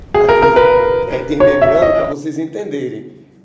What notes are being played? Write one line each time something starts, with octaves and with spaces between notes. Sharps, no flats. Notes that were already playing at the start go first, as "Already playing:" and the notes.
G#4
A#4
A#4
B4
C#5
E5
D#5